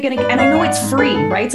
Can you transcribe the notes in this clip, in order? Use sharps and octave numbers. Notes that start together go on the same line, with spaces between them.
G#2 B4 D5
G#2
C#5 F5
G#2
G#5
D5 F#5
G#2
G#2
G#2 G#4 B4
G#2 A4
G#4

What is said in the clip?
going to and i know it's free right? It's